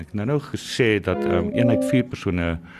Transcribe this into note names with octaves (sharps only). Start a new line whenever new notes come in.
G#3 F4 B4
C4 D5